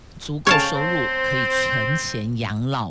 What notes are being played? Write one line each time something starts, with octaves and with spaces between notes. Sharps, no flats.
C#3 C#5 F5 G5 A5
C4 C5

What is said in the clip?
足够收入可以存钱养老。